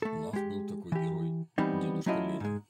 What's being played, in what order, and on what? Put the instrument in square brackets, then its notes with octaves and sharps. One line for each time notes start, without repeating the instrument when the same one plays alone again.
[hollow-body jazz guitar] A3 A4
G#3 G4
E3 G4
E3 G3 B3 C4 D#4
F#3 A3 C#4 E4 F4 D#5
G#2 G#3